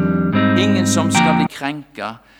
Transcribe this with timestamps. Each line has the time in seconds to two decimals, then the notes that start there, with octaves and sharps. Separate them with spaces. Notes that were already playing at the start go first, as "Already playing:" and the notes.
Already playing: F2 D#3 G3 D4
0.33 G#2 G3 C4 D#4
1.15 F2 D3 F3 A#3 G5 A#5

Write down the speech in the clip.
Ingen som skal bli krenka